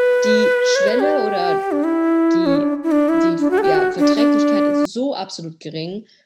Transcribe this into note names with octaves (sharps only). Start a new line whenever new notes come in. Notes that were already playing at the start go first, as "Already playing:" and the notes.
Already playing: B4
C#5
B4
G4
D4
E4
C#4
D4
E4
D4
E4
D4
F#4
A4
G4
F#4
D4
D4